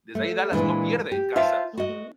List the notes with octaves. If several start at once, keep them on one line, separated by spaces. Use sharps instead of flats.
A3
A#2 E3 G#3 D4
G4
F4 C5 E5 F5 A5
F#4 D#5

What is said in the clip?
Desde ahí Dallas no pierde en casa.